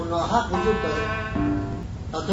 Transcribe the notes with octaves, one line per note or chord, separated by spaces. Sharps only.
A3 G5 B5 C6
G2 A#2 F3